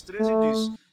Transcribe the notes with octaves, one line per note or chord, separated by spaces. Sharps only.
A3